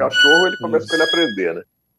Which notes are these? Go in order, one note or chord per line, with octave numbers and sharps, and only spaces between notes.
F#6
G#6